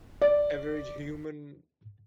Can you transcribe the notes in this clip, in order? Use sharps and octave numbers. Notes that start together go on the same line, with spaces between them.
D5